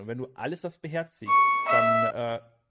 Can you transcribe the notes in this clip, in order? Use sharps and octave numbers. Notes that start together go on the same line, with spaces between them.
C#6
E5